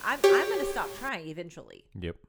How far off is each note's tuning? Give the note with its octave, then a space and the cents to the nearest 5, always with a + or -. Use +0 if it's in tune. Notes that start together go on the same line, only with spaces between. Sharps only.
G4 +15 C#5 +0